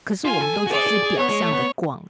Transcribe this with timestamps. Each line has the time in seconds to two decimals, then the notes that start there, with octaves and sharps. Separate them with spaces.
0.25 F4 G#5
0.41 A4
0.57 G#4
0.67 F#4
0.71 G#4 D5
0.87 G#4
1.03 G#4
1.18 B3 C#5
1.29 G#3
1.42 A3
1.53 B3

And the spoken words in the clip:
可是我们都只是表象的逛。